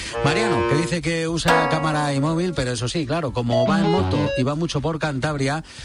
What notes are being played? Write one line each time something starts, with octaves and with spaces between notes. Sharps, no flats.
A#2
A#3 B3 C#4
E5
G3
G#4
F#2
D3
C#5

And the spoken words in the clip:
Mariano, que dice que usa cámara y móvil, pero eso sí, claro, como va en moto y va mucho por Cantabria,